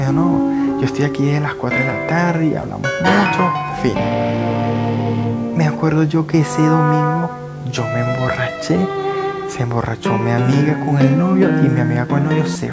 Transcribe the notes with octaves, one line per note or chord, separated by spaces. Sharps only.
C#4
B3 E4 C5 D5 C7
C#5 F#6
G2 A#2 E3 F#5 A#5
D#7
C6
F#5
A2 G3 A#3 D4
B3
E5
G4
G3
B2
C#3
C4
D#3
F2
A#4